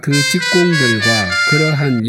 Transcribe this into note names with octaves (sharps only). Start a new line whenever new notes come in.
C5
B4
C#5
D5
F5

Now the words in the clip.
그 직공들과 그러한